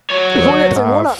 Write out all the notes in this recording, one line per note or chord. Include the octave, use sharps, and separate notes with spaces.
F#3 C#5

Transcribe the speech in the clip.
Ich Oder hol jetzt den darf.